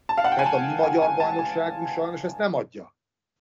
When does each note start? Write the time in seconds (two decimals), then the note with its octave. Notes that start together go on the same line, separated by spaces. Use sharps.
0.09 A5
0.18 F5
0.24 F#5
0.32 G5
0.39 G#5
0.46 A5
0.83 G#5
1.02 G#5
1.20 A5
1.39 G#5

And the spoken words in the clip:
mert a mi magyar bajnokságunk sajnos ezt nem adja.